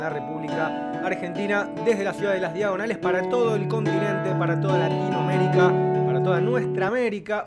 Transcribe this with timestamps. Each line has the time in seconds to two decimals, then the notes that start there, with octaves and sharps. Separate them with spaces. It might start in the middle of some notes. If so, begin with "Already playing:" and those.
Already playing: B3 D4
0.10 A3
0.48 E3 B3 D4
0.93 E3
1.35 A3 D4
1.77 A3
2.18 E3
2.60 E3
3.03 F#3
3.44 D3
3.85 E3 A3 E4
4.28 D3
4.69 F#3 D4
4.91 B3
5.11 D3 D4
5.32 F#3 F#4
5.52 F#3 A3 F#4
5.94 D3
6.36 B3